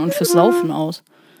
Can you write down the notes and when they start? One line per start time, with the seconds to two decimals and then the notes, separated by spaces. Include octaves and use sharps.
0.08 C#5
0.14 D5
0.21 A#4
0.28 F4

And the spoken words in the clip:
und fürs Saufen aus?